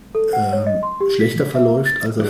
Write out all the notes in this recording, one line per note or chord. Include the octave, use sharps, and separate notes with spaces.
A4
F#5
C#5
D#5
C6
G4
B6
E5
A6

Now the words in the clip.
ähm, schlechter verläuft, als er ja.